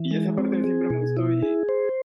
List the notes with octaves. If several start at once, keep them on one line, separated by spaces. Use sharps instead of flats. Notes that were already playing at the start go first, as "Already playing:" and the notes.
Already playing: E3
G#3
C4
G#4
B2
E4
G#4
C5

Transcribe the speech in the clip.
esa parte siempre me gustó y,